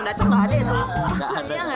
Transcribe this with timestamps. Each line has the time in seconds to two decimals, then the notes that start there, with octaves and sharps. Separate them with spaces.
0.21 G3 A3
0.51 A#1
0.96 D#3
1.08 F#3 D#4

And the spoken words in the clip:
Dacong nggak ada itu. Nggak ada.